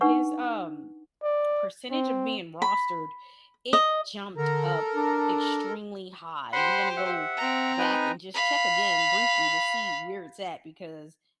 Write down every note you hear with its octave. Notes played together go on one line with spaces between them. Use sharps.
D4 D#4 B4 F#5 G#5 C#6
D5
C4
B5
D#5
D3 A4 A#4 A#5
D4
G4 C5 F#5 B5 C6
E5 F#5
C4 A#5
D#4 B4 G#5
F5 B5